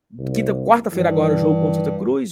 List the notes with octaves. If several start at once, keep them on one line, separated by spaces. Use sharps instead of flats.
C2
G2 E3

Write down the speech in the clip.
quinta, quarta-feira agora o jogo contra Santa Cruz,